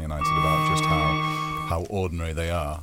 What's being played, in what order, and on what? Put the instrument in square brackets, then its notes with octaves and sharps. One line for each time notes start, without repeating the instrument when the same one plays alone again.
[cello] D#3 [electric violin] C#6 [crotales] D6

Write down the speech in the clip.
United about just how how ordinary they are.